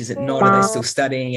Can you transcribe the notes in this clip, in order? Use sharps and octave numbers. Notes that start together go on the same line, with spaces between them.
C#4
A#3
G3 A3